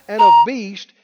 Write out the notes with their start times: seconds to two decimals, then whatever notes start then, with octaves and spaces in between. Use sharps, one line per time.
0.19 A#5